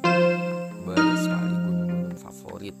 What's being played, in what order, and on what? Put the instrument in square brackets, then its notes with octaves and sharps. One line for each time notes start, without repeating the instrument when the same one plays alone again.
[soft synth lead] F3 [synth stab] F4 C5 E7
[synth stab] D#4 F6